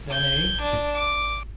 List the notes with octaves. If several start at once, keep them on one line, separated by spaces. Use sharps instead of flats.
G6 G#6
D4
D6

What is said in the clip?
Then a,